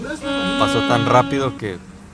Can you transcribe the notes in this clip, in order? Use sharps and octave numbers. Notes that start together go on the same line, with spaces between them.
C#4